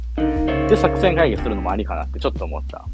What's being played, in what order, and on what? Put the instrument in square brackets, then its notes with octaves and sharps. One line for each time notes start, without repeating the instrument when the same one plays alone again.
[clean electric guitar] D3 [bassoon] A#3 [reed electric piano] D#4
[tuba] C#3 [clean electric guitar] C5 C#5 E5
[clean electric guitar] G2 B3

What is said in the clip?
で、作戦会議するのもありかなってちょっと思った。